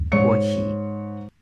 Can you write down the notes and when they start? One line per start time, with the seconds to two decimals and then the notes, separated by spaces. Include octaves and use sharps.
0.12 G#2 C#5 C#6 C#7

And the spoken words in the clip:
火起。